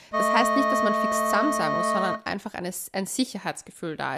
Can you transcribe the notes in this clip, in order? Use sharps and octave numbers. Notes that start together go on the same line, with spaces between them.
A3 D#5